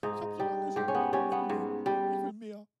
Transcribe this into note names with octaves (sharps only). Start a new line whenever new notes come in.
G#2 D#4
G3
G#2 G4
C#4
B3
G3 C#4
B3
G#2
G3